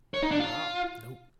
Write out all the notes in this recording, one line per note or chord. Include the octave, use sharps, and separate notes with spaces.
C#5
D#4
D4
F4